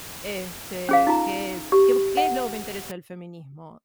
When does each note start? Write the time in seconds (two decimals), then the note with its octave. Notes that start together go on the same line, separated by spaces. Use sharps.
0.89 C#4 G#4 F5
1.07 D#4 F4 A#5
1.72 G4
2.17 F#5